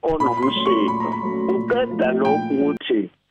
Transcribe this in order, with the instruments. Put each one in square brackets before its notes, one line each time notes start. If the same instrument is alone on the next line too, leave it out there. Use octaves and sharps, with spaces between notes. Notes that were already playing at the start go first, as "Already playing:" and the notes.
[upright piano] A#2 [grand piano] B5
[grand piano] B5
C6
[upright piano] F#3 A3 C#4
[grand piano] C#6
[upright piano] A#2 [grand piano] B5
[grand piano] A#5
B5
[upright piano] F#3 A3 C#4
A#2
F3 A3
[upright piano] A#2 [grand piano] G5
[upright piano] F3 A3